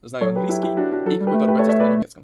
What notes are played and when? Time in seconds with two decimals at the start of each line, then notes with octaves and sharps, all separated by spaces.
0.21 F#3 A4 C#5
0.36 G4 B4
0.49 E4 G4
0.63 E4 G4
0.77 D4 F#4
0.92 D4 F#4
1.06 F#3 F#4 A4
1.20 G3
1.27 G4 B4
1.34 A3
1.47 G4 B4
1.58 A4 C#5
1.69 C#5 E5
1.80 B4 D5